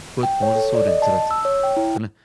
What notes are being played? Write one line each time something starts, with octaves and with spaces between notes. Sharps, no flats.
G5
C#5
A4
D5
D#5
A5
E6
C#5
G5
E4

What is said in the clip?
по който може да се ориентирате. Дали?